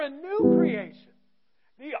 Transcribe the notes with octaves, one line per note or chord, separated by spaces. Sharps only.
E3 G3 B3